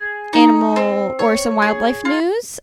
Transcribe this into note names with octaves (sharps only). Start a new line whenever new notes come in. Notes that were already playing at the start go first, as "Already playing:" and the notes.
Already playing: G#4
D#4
C4
C#5
G#4
F4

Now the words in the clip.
animal or some wildlife news.